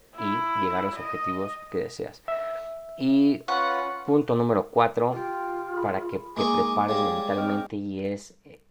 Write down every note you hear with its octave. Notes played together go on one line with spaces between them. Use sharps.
E4
D#5
E5
C#4 F4 B4 F#5 C#6
F4 G4 G5
G#4 B5
G#3 A#3 D#4 G#5 C#6 D6
G3 G#3 C#5 F5 D6
C4 D#5 G5 F6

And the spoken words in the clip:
y llegar a los objetivos que deseas. Y punto número cuatro, para que te prepares mentalmente y es,